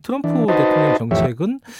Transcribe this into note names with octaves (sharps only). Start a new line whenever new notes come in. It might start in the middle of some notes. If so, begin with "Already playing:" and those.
E3 D4
D#4 F#4 B4 C5 D#5 A5
F2 A2 E3 G4 C#5 E5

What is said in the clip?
트럼프 대통령 정책은